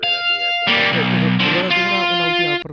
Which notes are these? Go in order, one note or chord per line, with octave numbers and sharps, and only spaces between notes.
F5
G3 A#3
B1
D3 F3
F4